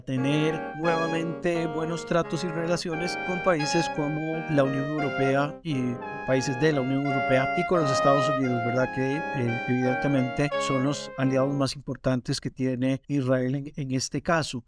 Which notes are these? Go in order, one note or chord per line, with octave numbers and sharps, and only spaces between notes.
G#2 G3 A#3 C#4
G5
C#3 G3 A#3 C#4 G#5
G#2 D#3 A#3
F5
C#3 G#3 C#4
G#2 D#3 G3 A#3 C#4 G5
C3 G3 C#4 G#5
G5
D#3 G3 A#3
D#5
C3 G3 C4 F5
G2 F3 G#3 C4
G#5
C3 D#3 A#3
F5
C#3 G3 C#4 F5
C#3 F3 G#3 C4 D#5
G#2 F3 C4 F5
G#5
G#2 G3 C#4
G5
D#3 A#3 C#4 G5
F5
C#3 G#3 C#4 C#5
C5
A#2 G3 C4